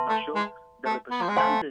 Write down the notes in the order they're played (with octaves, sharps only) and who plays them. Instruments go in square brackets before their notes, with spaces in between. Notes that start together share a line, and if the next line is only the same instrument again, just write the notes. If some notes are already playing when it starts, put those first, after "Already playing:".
Already playing: [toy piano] B4 E5 A5 C6
[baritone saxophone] A3
G#3
A3
B3
F3
G#3
[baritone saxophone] A3 [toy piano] C5 F5 G#5 C6